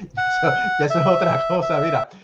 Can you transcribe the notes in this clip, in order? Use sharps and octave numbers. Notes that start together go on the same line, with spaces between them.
F#5
E5
E5